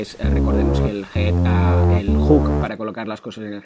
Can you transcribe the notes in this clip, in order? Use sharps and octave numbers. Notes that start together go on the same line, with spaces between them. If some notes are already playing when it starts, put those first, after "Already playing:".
C#2
F2
D2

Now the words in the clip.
es, eh, recordemos que el head, ah, el hook para colocar las cosas en el